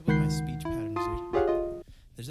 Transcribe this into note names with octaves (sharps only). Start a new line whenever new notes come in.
C#2 D#3 F#5 B5 G6 C7
E4
F4 A5 C6 D#6
F4 G4 G#4 C#5 F5 F#5
F4 D#5